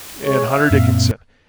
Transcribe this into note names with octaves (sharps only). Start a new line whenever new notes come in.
G#3 C#5
E5 F5
F#2 A#2 C4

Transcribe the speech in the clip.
in Hunter Dickinson.